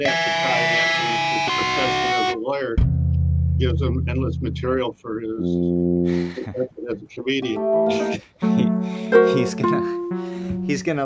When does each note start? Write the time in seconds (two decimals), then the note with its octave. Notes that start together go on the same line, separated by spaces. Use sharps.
0.06 E5 G#5
1.48 F#4 C6
2.78 E2 C3
5.39 F2
7.42 G4
7.56 A3
7.73 E3
7.86 A#3
8.00 D#4
8.42 F#3 A3
9.12 F#4 A#4 C5
9.64 F4
10.11 F#3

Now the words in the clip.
have to probably ask him if his profession as a lawyer gives him endless material for his as a comedian. he, he's gonna he's gonna